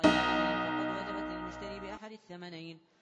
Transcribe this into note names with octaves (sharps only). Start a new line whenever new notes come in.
B1 D#4